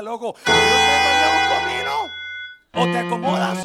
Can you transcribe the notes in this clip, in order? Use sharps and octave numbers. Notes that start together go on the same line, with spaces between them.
E2 A3 G#4 B4 G5 F#6 C7
F3
F#3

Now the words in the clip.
el ojo. Pero yo les valía un comino. O te acomodas